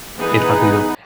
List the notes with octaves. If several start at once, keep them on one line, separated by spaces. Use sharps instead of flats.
E3 B3 D#4 G#4 B4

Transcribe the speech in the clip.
el partido.